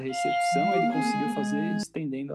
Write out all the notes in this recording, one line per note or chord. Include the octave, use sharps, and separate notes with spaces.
F5
F3
G#3
G4
A#3
C4 G#4
A#3
G#3
A#3
G#3 G#4